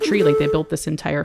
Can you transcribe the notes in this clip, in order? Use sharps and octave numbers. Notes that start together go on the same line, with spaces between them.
A4
D#4
G4
A4